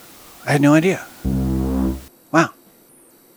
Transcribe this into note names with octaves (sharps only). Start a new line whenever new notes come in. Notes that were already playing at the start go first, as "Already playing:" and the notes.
C2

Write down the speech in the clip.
I had no idea. Wow.